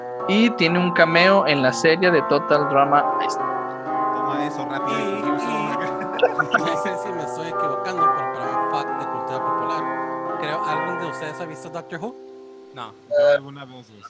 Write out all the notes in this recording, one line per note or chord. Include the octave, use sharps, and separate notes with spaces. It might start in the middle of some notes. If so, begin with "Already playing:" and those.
Already playing: B2 B3
F#3 A3
A#2 C4
F3 A3
A#2
F3 A3
C3 C#4
D#4
D#3 G#3
F4
C3 F#4
D#3 G#3
D3
F#3 A3
D3 F4
F#3 A3
B2
G3
B2
G3
C3 G4
E3 G#3 G#4
C3 A4
E3 G#3
C3
F3 G#3
C3 A#4